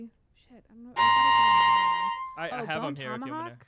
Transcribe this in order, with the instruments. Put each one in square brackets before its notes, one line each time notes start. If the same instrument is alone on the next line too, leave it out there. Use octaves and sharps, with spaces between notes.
[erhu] A#5 [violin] C6